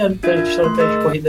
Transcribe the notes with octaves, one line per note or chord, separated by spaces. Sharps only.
D4 F4 E5 G#6
A#4
A3 C6
G#4 A#4 D#5 E6 A6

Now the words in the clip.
a estratégia de corrida